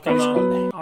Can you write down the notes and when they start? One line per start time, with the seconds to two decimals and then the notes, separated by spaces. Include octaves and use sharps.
0.09 B3 B4
0.36 F#3 B4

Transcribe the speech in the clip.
to na, a